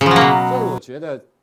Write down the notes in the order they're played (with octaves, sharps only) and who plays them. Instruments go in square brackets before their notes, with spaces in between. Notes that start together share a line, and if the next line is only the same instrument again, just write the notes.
[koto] C#3
F3
F#3
A#3
B2